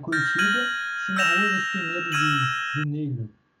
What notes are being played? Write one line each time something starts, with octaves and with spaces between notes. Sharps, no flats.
F6 G6 A6 A#6
F6 G#6 D#7 F#7
E6 F6 G6 A#6 E7 F7
E6 F6 G#6 D#7 E7 F#7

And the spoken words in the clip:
curtida se na rua você tem medo de, do negro.